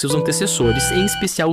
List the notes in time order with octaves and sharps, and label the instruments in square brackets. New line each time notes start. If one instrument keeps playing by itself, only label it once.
[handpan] E3 D4 [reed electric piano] B4
[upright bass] B1 [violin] G5 F#6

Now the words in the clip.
seus antecessores, em especial